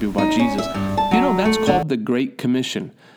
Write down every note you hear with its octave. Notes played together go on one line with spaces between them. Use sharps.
D#4
C#4
E5
G2
A5
F#3
A3
D3